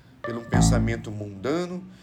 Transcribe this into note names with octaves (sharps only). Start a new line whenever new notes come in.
D5
A1